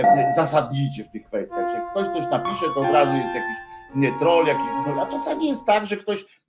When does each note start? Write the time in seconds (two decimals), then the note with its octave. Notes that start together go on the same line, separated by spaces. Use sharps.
0.04 F5
1.51 F4
1.96 F4
2.45 C#6
2.82 F4 G5 A5
3.94 C#4 A#4